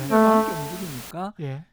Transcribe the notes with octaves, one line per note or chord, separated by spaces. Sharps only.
A3